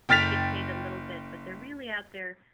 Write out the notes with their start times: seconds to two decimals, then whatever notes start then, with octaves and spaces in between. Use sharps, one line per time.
0.09 F#1 G5 F6 A6 B6 F7